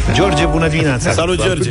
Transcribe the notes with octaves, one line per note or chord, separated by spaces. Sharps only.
A#3
F#4
D4
F#4